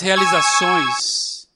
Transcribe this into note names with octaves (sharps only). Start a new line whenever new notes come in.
G#5 C#6 E6 G#6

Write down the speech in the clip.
realizações